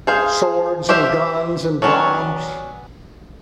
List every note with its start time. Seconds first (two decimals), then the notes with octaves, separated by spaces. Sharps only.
0.07 G#4 C5 F5
0.89 G4 C5 E5 F5
1.82 F#3 B3 C#4 D4